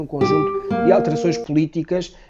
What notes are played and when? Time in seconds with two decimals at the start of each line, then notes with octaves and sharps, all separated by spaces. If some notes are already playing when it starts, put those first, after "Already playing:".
0.21 G4
0.70 A#3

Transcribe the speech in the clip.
um conjunto de alterações políticas